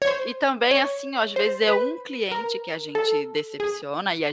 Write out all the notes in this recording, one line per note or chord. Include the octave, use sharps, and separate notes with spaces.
C#5
C5
C#5
C5
B4
A#4
A4
G#4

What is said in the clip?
e também, assim, ó, às vezes é um cliente que a gente decepciona e a